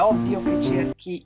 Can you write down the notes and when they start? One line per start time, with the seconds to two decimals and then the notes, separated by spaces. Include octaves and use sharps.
0.10 A#2
0.28 A#2
0.46 D4
0.64 C3